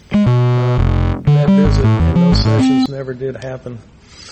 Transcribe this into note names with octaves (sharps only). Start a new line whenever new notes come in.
G#3
B2
F1
D3
G3
G#1
A2
E2
F3
G#1
A2
C4